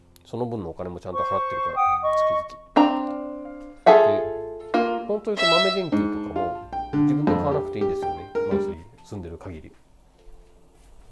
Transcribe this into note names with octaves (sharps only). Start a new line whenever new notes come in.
C5 C#6
F#5 G5 D#6
D#5 C#6
C4 D4 A#5
F4 G#4 A4 E5 F#5
A#3 F4
E5
G#2
F4
G5
D3
F2
G4
G4
G5
A#4
G3